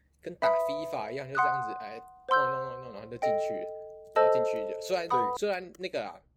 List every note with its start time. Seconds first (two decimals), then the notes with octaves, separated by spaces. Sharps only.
0.42 B4 E5 B5 D#6
1.35 F#5 C6 D#6 F#6
2.29 C5 F#5 C6 E6 G6
3.22 A4 D#5 G5
4.16 A4 C5 D#5 A5 E6
5.10 B4 F#5 B5 D#6